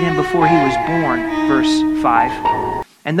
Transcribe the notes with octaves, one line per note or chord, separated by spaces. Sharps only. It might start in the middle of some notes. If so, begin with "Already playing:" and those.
Already playing: F#4
F4 G#5
E4
D#4
A5
A#5